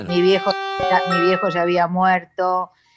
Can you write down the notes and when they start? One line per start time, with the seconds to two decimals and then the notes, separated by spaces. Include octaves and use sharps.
0.09 G4
0.80 C#5 F#5
1.11 E6 A#6 E7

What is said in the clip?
viejo, ya- mi viejo ya había muerto